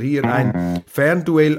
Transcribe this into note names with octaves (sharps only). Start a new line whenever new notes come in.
A#2
C#3
G#2
F2